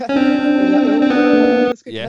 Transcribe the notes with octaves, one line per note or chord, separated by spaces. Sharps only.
C#4
C4 D4
D4
D4
D4
C4
B3 D4
A#3